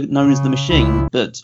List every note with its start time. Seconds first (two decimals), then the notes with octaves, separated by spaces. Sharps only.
0.21 C#3
0.70 C#2 E4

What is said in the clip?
known as the Machine, but